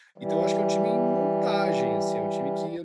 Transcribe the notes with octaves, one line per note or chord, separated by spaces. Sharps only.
E3 G3